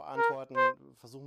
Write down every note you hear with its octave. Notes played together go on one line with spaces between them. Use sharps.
A#4
C5